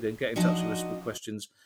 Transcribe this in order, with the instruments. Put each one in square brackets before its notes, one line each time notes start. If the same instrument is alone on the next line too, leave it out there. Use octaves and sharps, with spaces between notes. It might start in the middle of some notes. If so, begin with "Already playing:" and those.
[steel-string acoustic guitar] F3 D4 D#4 F#4 D#5